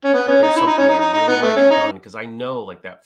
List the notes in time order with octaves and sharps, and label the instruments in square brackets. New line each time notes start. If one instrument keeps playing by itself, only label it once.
[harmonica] C#4
B3
C#4
D#4
E4
D#4
C#4
D#4
D#4
D#4
B3
A3
C#4
D#4